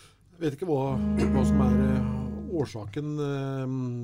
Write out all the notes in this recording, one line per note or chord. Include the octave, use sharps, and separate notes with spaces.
D#2 G#3